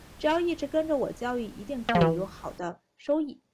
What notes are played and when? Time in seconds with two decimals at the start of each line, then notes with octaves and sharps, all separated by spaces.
1.89 A#3
1.95 F3
2.01 E3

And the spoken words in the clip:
只要一直跟着我交易，一定可以有好的收益。